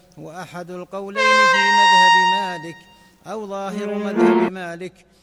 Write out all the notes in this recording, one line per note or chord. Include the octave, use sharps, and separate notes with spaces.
C5
A#5
G#3
F#3 A3 A#3 F4